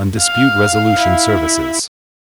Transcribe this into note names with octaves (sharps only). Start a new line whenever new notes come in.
F5
E4